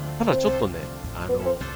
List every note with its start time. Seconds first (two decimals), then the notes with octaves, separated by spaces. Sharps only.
0.31 C4
1.29 B3
1.46 C4